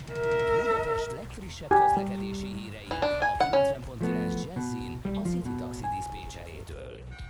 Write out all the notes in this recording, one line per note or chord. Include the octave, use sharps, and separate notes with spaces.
A#4 E5
G4 G#5
G3
E3
D4
G#5
F#5
C#4
F3 A3 B3
B2
G3
F3
B2
G#5